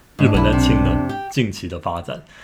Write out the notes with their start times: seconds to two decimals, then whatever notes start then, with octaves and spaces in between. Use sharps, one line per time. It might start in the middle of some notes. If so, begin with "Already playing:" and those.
0.19 G#2 D4
0.34 B1 B3 E4
0.52 C3
1.09 G4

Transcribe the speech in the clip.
日本在氢能近期的发展。